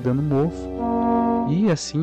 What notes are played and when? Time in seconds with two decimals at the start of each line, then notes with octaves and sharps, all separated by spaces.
0.16 F#2
0.79 A#3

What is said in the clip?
dando mofo e assim